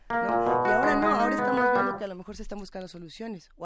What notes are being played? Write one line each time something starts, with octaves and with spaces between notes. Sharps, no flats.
A#3
A#2
B2
F#4
G#3
G#3
D#4
B3
B3
G3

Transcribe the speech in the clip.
¿No? Y ahora no, ahora estamos viendo que a lo mejor se están buscando soluciones o